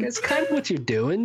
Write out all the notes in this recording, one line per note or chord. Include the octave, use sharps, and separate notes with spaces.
A4
B4
C#5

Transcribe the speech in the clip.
That's kind of what you're doing.